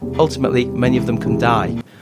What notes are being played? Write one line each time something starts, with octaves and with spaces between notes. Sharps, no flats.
E2 C3 G3
E2 C3 G3
C#2 C3 E3 G#3 E4
C#2 C3 E3 G#3 E4
A#2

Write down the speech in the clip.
ultimately many of them can die.